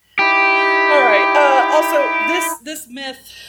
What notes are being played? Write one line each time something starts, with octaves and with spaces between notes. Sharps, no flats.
D#4 E4 G4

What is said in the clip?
All right. Uh, also, this this myth